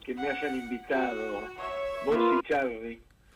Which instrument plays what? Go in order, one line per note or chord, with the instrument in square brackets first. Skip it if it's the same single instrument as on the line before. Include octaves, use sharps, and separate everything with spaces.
[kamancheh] F#5
F#4
[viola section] C#5 [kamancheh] E5
[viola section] A#3 F4 B4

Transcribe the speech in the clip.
que, me hayan invitado, vos y Charlie,